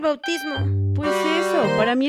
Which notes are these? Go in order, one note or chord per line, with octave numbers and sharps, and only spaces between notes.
G5 G6
G2
G3 F#4
D#3 G3 A#3 C5 C6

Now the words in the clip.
bautismo? Pues eso, para mí